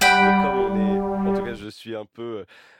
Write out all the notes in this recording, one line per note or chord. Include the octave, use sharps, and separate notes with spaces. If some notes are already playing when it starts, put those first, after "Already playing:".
G3 F#5 G5 B5